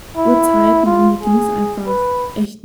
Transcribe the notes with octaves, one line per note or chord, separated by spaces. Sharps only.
E4
F4
G#4
B4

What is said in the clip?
Urzeiten und mir ging es einfach echt